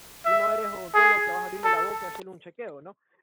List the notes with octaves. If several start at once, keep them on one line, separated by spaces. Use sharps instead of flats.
E5
G#4
A4